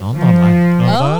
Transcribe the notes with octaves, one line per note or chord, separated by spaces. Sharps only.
F3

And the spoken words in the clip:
Nonton lah, nonton.